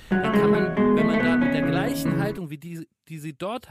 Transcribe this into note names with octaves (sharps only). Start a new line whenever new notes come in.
F#2 F#3
A3
C#3 E3 G#3
E2 F#3
B2 G#3
E2 A3
A3
B2 B3
D#2 C#4
C#3 E3
D#2
C#3 E3